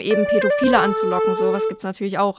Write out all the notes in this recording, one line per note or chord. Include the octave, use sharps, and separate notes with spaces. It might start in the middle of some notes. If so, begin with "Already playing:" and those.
D5
C5
D5
C5
A4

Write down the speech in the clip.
eben Pädophile anzulocken. Sowas gibt es natürlich auch.